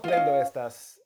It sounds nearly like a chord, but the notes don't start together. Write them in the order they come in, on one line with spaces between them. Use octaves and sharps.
F4 D#5 F5 C#4